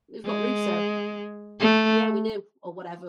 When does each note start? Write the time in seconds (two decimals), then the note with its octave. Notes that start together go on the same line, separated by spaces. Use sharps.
0.25 G#3
1.60 A3